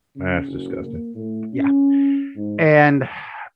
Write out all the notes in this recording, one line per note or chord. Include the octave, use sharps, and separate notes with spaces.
C#3
F#1
A#3
A2
C#4
G#2